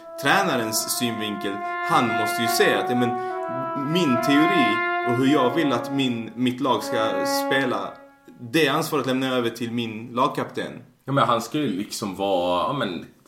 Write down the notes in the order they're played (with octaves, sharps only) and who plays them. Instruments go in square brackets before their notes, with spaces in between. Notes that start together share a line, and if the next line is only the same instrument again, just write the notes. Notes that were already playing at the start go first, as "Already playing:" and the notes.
Already playing: [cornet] E4
F4
F4
F#4
E4
F4
F4
C#4
C#4